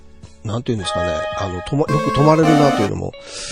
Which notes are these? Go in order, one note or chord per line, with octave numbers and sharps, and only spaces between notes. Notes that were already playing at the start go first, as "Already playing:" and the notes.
D#5 G#5
A3 C5 C#5 C#6
A#3 C4 D4 A4 D5 D#5 F5 F#5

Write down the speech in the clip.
なんていうんですかね、あの、ま、よく止まれるなというのも